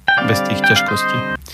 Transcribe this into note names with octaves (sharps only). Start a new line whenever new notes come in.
G5
D3 G3 C4 D5 F5
G5
F5
C5 D#5